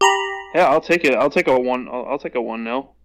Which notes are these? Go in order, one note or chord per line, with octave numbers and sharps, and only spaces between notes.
G4 A#5 B5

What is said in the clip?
Yeah, I'll take it. I'll take a one. I'll, I'll take a one nil.